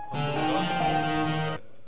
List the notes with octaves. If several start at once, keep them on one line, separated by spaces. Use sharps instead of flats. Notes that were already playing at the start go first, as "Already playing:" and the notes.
Already playing: G#5
D3
D#3 G5
F3
G5
D#3 F5
D#3
D#3